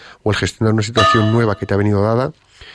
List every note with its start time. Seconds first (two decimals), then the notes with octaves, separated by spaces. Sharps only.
0.97 E5 D6 D#6 A6 F7 F#7